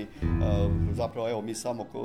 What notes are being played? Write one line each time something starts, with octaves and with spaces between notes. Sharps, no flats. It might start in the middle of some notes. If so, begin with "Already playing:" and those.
F#1 E2